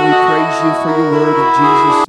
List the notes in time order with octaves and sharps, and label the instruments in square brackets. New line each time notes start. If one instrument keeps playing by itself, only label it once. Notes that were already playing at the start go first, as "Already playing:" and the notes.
Already playing: [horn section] F#4 [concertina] A4
[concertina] D#5
E4
F#4
A#4
[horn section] E4 [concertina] F#4
[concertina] F#4
G#4
D4